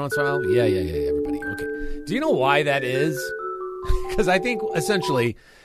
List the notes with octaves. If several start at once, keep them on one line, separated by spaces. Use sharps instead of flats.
A4 F#6
F#4
F#4
D4
D4
A4
A4
D4
D4 G6
A4
D4
D4
D4
F#4
D4
A4
C5 A6
F#4
G6
C5
F#6
A4
F#4 E6
F#4
D6
F#4
C6
F#4
F#4 G5
F#4
G5
A4
G5
A4
F#4 G5
A4 G5
F#4 B5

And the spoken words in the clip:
once in a while? Yeah, yeah, yeah, everybody. Okay. Do you know why that is? Because I think essentially